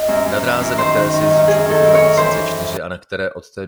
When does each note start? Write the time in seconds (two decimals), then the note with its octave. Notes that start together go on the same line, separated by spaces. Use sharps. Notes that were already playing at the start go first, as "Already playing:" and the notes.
Already playing: D#5
0.08 F#2
0.25 F#2
0.43 E3
0.60 F#2
0.78 D#3 C5
0.95 D#3
1.13 D#3
1.30 F#2
1.48 F#2 G#4
1.65 D#3
1.71 A4
1.83 F#2
1.95 C#5
2.01 F#2
2.17 E3 C5